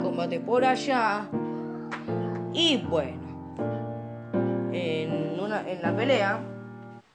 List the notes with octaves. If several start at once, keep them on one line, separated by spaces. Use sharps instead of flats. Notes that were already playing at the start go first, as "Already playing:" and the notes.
Already playing: C3 F3 A#3 D4 F4
D3 A3 D4 F4
D#3 A#3 F4
A#2 F3 A3
F2 C3 D#3
A#2 A3 D4 F4
A#2 G3 C4 F4
D#3 G3 D4 F4
A#2 G3 D4 F4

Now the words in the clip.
combate por allá. Y bueno, en, una, en la pelea,